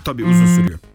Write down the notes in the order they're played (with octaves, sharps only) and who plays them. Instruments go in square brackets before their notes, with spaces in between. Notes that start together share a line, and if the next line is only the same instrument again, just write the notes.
[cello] F3